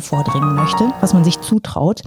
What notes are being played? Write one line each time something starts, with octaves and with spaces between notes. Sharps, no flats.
C#2 A#5
C#2 C#6
F#2 D#6
F#2 C#6
A#1 A#5
A#1
D#2
D#2